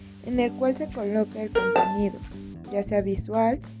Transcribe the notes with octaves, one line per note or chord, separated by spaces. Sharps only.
A#4
A5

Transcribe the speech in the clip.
en el cual se coloca el contenido, ya sea visual